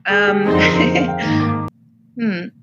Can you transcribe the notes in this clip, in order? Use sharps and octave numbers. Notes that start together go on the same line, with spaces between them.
G#4
G4
F2 D3 F3 C4 D#4 G#4
A#4
C5
F5
G5
G#2 D#3 A#3
D6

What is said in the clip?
Um, hmm.